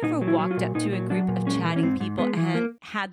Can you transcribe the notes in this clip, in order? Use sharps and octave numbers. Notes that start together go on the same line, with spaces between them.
A#2 D#4
F#3
E4
F#3
F4
A#2
A#2 D#4
F#3
F#3 D4
A#2
G#3 C#4
E3
C#4
G#2 C4
G#2
G#3 B3
E3
A#3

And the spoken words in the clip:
ever walked up to a group of chatting people and had